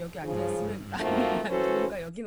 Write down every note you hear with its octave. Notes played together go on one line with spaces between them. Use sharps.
C#3 F3 G#4
F3 A3 A#3 C4 D#4 F#4
E3 C#4 F#4 A4 B4 C5